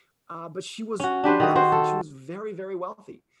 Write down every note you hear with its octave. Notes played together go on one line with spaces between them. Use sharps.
C#4 F#4
D4 G4 B4 C5
D#3 F#4 G#4
F#4 C5
A4